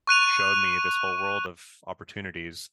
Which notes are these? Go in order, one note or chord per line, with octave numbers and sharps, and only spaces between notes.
C#6 F#6 D#7 F7